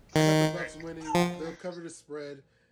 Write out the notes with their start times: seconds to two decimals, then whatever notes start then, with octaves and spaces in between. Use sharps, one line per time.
0.16 D#3
1.14 F3